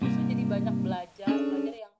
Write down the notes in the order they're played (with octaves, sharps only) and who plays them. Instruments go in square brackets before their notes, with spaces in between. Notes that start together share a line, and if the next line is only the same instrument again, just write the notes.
[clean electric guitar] G#2 C3 G3 A#3
C#4 D4 G#4 A4 C#5